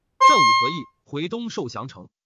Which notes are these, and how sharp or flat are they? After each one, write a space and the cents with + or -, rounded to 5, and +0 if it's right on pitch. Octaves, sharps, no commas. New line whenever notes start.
C6 +35